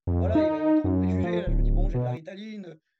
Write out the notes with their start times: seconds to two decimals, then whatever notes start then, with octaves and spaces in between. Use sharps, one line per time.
0.07 F2
0.35 D#4
0.84 F#2
1.24 F3
1.47 D1
1.94 B2